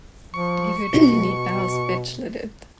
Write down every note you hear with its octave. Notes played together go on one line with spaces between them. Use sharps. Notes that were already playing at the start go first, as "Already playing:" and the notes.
F3 C#6
B2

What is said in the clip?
Ich würde die nicht nehmen als Bachelorette.